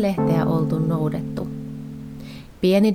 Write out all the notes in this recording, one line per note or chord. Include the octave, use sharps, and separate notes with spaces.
D3 A3 C4 A4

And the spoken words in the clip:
lehteä oltu noudettu. Pieni